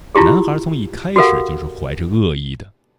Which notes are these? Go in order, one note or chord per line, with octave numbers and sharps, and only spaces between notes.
E4 F4 G4 G#4
F#4 G4 A4 A#4 F5 F#5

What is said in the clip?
男孩从一开始就是怀着恶意的。